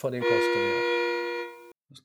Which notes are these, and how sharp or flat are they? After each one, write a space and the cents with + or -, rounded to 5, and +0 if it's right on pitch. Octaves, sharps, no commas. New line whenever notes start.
F4 +0 A#4 +45